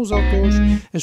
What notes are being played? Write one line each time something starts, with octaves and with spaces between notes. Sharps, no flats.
B1 C5 F#5
G#3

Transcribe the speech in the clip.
os autores, as